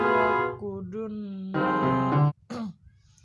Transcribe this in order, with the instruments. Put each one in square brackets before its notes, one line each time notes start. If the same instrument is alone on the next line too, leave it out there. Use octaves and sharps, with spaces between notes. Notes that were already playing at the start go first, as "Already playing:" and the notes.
Already playing: [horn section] B2 B3 F4 G#4
[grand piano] D#3 [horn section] G3 C4 F4 G#4
[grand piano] C3
D3